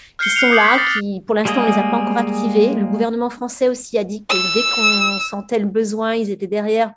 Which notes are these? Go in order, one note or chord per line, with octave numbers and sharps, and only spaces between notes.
F6 G6 C7 C#7 G7
F6 F#6 C7 C#7 F7
D6 D#6 G6 C7 F#7
D#6 B6
A6
G3 G#3 A#3 G#4 D#5
E6